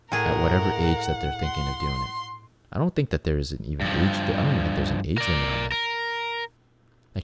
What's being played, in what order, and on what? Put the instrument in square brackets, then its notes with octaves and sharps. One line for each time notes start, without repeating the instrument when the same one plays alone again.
[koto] A2 G#4 [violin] A#4 [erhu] F#5
[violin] C6
[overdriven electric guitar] G2 F3
A#4 D5
A#4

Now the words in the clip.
at whatever age that they're thinking of doing it. I don't think that there is an even age. I don't even think there's an age limit on that. Like